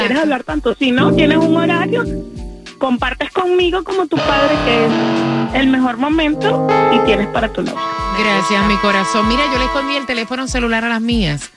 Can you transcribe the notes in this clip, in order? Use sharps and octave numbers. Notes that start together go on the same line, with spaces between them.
B2 F3 A#3 D4 D#4 G4
D3 D5 D#5
A#3 E4
D#3 C4
G#4 A4
E4 B5 C#6